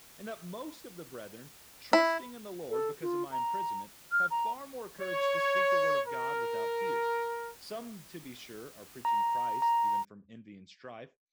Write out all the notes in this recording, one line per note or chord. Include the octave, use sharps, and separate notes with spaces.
E4
A4
F4
A#5
F6
A#5
C#5
A#4
A#5
A#5